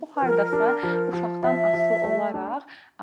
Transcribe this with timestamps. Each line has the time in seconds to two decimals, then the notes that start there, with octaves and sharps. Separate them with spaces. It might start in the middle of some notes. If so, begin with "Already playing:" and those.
0.16 B4
0.22 F3 A#4
0.53 D4
0.83 F3
1.13 F3
1.43 F3 E5
1.73 F3
2.04 A3
2.34 D4